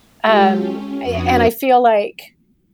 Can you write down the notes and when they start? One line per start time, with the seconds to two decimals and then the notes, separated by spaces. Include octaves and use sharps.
0.24 G#3 F4 G4 A4 G5
0.55 C#4
1.03 F2 D4 F#4 B4 C#5 D#6